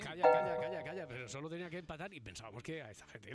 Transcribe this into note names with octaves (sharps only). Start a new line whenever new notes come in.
B4 D#5 F#5 G5 A#5